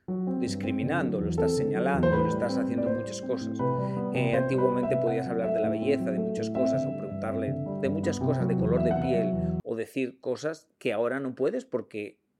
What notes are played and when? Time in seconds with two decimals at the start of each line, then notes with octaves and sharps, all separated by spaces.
0.08 F#3
0.27 C4
0.46 G2
0.63 C4
0.82 D3
1.00 F#3
1.19 E2
1.37 C4 A4
1.57 D3
1.75 F#3
1.93 E2
2.03 C5
2.12 A2 B4
2.30 G3
2.49 C4
2.68 A2
2.78 D5
2.86 A2 C5
3.04 G3
3.23 C4
3.41 A2
3.59 C3 B4
3.78 G3
3.97 B3
4.15 C3
4.33 C3 C5
4.52 G3
4.58 B4
4.71 B3
4.83 E5
4.89 C3
5.07 C4 F#5
5.25 F#3
5.44 A3 E5
5.63 A2
5.82 C4
6.00 F#3
6.18 A3
6.37 A2
6.55 C4 E5
6.73 D3
6.91 G3
7.11 G2
7.29 C4
7.47 D3
7.66 G3
7.84 G2
8.03 B3
8.21 C3
8.40 F#3
8.58 E2
8.77 B3 E5
8.91 C3 F#5
9.03 E5
9.14 F#3
9.32 E2